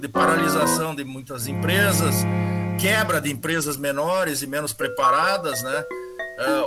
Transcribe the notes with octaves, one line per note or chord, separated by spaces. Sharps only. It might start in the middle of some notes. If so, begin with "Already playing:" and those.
F#2 C4 F#4 D5
D5 F5
E2 B4 C5 A#5
D#5
G#2 F3
B4
C#6
C5
E5
B4
F#4
E5
D#4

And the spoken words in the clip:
de paralisação de muitas empresas, quebra de empresas menores e menos preparadas, né? Uh,